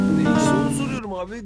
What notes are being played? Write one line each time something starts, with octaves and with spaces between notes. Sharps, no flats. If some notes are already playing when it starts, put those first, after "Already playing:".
Already playing: G2 G3 B3 C#4
D#3
A#3 D4
D#4
C#3 D4